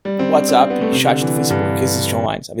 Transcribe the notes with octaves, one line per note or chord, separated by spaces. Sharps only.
G3
C4
D4
C4
C4
B3
A3
C3
D3
E3
D3
G2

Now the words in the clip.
o WhatsApp e chat do Facebook que existe online, sabe?